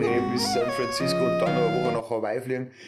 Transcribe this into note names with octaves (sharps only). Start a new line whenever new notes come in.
G#4
G#2 C3 F#4
A#4
F#5
F5
D#5
C#5
C#3 F3 D#5
D#3 F#3 F5
A#3